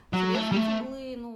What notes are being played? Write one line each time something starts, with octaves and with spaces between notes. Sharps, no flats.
F#3
A3
G3
A3